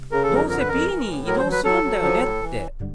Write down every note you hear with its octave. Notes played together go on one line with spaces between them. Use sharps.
C#3 A#4
A4
F2 A#4
D3 A#4
B4
F2 A#4
E3
A2
F#3 A#4
C5
F#3
B4
F#3 A4
F#3
F3
A2
E3